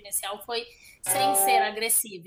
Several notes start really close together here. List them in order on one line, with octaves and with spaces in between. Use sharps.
F#3 G4 G3 A3